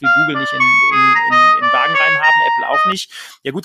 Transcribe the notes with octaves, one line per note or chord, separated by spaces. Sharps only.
F5
D5
C#6
G#4
A#5
D#5
D5
C#5
A#5
D#5